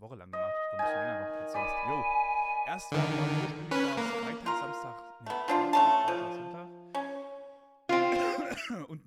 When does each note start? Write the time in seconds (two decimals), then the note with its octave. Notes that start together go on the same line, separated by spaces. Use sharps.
0.33 D#5
0.79 D#3 G#5
1.54 D5 G#5 B5
2.92 D3 D#3
3.71 C#4 B4
3.97 A#3
4.46 F4 A#4
5.26 A3 B3
5.48 F3 D4 F4
5.73 A3 C#4 A5
6.08 F3
6.95 C#4
7.89 C4 F4